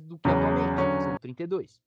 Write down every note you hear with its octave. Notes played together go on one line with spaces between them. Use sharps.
E2 C#3 F#3
D3 F#3 C#4